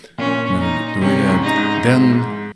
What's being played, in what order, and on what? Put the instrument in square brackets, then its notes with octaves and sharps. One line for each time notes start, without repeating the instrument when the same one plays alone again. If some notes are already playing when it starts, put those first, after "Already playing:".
[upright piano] A#2 [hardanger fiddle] C#4
[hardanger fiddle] D#4
[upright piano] C3 [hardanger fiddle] C#4
[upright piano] G#2
[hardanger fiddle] D#4
[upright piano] G#2
G#2
G#2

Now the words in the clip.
Men då är det, den